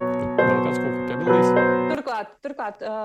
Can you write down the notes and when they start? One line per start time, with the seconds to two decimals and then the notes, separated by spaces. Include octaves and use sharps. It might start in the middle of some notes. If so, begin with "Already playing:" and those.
Already playing: B2 F#3 C#5
0.38 B2 F#3 C5
1.26 B2 F#3 B4
1.56 C5